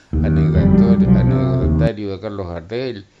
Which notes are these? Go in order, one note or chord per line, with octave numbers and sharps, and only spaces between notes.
D#2
F#1 F2 B2 G3
F#3 G3 D4
B1 F3
C3
D#2